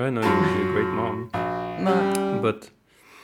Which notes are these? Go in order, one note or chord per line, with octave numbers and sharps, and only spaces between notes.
F#2 F4 F#4 A5
A#1 F#4
G3 C#4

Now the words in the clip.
I know you will be a great mom. No, but